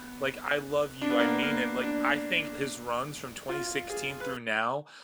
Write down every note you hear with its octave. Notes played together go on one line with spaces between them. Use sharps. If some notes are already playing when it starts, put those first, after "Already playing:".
Already playing: B3
D4
B3
A#3
B3
A#3
D4
F4
G#4
B4